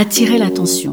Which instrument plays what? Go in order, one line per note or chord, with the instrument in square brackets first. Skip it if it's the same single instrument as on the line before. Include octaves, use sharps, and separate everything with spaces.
[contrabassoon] F#2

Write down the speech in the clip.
attirer l'attention.